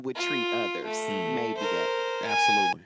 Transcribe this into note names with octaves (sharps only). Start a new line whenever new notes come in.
F4
A3
A#4 C5
G#5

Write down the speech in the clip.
would treat others. Mm. Maybe that. Absolutely,